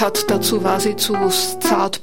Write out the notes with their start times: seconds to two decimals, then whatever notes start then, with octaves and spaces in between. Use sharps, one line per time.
0.01 A4
0.15 G#4
0.28 A#2 F3 G#3 G4
0.65 G#4
0.75 G4
1.14 G4
1.22 F#4
1.65 E4
1.69 F4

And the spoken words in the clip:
hat. Dazu war sie zu zart